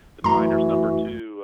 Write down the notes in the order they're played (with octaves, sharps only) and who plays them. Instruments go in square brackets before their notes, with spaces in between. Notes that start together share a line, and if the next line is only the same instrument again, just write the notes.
[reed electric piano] F#2 A3 [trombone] E3 [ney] F#4 [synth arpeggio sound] A#5 C6